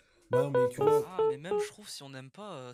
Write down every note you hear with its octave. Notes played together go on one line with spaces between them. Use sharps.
B4
B4
G#4
A4
A4
G#4